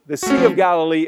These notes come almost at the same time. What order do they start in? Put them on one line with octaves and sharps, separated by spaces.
F#4 A3 C#4 C4 F3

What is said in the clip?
The Sea of Galilee